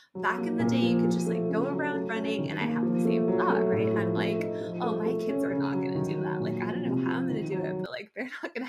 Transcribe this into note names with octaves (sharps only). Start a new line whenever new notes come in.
F#3
A#3
A#2
F3
F3
A3
C#3
F#3
A3
C#4
D#3
A#3
F3
A3
F#3
A3
A2
F3
A3
D#4
F3
A3
A3
C#4
C#3
F#3
D#3
F#3
A#2
F3
C3
F3
D#3
F#3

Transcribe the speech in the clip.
Back in the day, you could just like go around running. And I have the same thought, right? I'm like, oh, my kids are not going to do that. Like, I don't know how I'm going to do it, but like, they're not going